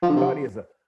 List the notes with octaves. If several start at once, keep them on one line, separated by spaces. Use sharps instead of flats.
F3
D3
C3